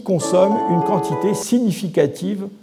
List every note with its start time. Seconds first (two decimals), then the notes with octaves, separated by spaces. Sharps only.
0.20 A3 C#4 E4 D5
0.51 F#5
0.81 G#4
1.12 B4